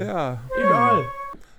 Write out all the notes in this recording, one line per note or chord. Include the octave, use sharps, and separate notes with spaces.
C5
C#5
C#6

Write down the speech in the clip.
Ja. Egal. Hm,